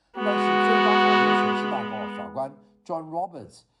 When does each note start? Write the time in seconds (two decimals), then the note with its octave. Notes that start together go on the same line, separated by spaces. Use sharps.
0.17 G#3 B3 F#4